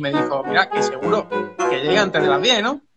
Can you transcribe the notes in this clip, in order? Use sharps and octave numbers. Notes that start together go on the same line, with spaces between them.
B2 F#3 D#4
B2 G#3 F#4
B2 G#3 G#4
G#2 F3 G#3
G#2 F#3 B4
B2 F#3 F4
F#2 C#3 F3 G#3 F#4
G#2 F#3 F#4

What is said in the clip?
me dijo, mira, que seguro que llegue antes de las 10, ¿no?